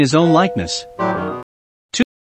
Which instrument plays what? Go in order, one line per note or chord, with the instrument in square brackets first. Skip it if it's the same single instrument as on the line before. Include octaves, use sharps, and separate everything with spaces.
[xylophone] B4 [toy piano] F5 A#5
[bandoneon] A2 F#3 G4 [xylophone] D5 F#6 [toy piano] G#5 C6
[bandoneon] F#2 D#3 [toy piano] G#4
[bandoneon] B2 [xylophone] D#6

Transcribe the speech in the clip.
his own likeness. 2.